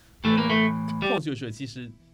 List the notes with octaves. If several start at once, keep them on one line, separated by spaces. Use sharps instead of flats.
A2 E3 A3
A#3
A3
G3